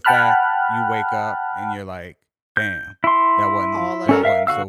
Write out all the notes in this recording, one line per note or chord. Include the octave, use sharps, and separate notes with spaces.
F#5 G5 A5 B5 F6 F#6
G6
E4 C6
C#4 A4 A#4
A#4 E5 F5
D3 F#4 F5 E6